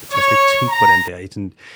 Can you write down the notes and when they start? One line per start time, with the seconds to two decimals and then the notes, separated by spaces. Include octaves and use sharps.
0.11 C#5
0.68 A#5